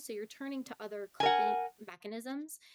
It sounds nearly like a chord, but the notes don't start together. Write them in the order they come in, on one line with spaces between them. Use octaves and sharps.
G#5 A#4 F#5